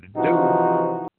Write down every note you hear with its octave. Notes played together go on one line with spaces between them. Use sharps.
C3 E3 F3 D#4 F#4